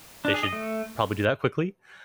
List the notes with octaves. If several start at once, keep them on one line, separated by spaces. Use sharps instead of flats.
D4
G#4
D#5
A3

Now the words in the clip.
they should probably do that quickly.